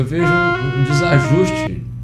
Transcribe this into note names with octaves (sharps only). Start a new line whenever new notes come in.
F4
F#4
F4
D#4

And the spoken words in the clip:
Eu vejo um, um desajuste,